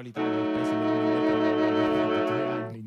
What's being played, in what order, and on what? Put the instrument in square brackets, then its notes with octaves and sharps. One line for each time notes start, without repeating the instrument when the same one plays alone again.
[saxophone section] F#3 A3 [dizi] D#4